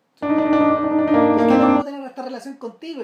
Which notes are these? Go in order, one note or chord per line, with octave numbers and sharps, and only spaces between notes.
D4
D#4
D4
D#4
D4
D#4
D4
D#4
D4
D#4
D4
D#4
A#3 D4
A#3
C4
D4